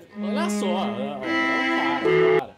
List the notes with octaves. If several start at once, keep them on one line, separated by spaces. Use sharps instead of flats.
G#3
C4 E4
E3 F#4 A4